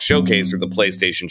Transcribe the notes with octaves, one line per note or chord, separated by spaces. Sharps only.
G#2 F#3 C4